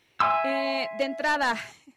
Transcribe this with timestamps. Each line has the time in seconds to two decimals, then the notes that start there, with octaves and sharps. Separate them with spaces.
0.20 E5 G#5 C6 E6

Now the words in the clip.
Eh, de entrada,